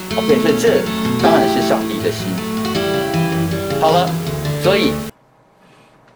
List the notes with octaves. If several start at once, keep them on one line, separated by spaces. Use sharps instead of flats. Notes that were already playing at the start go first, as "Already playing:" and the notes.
Already playing: F#3
A3
B2
C#4
F#3
A3
B2
F#4
A2 E4 G4
F#3
A3
A2
A2
F#3
A3
A2
F#4
G3 E4 G4
C#3
E3
F#2
G3
C#3
E3
F#2
D2
D3
A3
D2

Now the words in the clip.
OK，所以这 当然是上帝的心。好了，所以